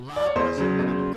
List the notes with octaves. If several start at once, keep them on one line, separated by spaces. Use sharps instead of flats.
D5
C#5
E2 C5
C#3 F#3
E2